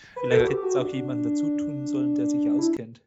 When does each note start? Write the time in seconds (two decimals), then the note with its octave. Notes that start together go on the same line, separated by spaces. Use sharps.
0.16 B4
0.31 A4
0.40 F#4
0.48 G4
0.63 F#4
0.79 D4
2.59 E4